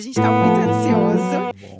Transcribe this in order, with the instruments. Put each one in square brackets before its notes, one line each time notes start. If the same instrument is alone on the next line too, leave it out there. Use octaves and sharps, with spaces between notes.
[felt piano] A2 [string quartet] B3
[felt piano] F3 A3
[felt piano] A2 [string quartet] B3
[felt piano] F3 A3
[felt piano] F#3 [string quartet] B3